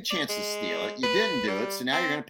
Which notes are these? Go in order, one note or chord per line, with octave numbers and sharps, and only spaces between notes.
D5
G#3
B4
G3
C4